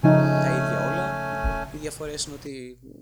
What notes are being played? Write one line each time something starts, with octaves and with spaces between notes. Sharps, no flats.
C#3 F3 A3 C#4 D#4 G#5